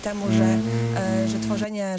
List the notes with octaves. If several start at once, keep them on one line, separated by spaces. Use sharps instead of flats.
A2
A#2
A2